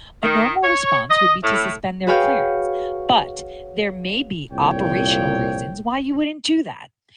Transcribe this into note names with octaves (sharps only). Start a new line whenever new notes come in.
D#3
C#5
D#5
A2
F#4 G#4 B4 C#5 F5 G5
C2 F2 A#2 F3 C#5 G5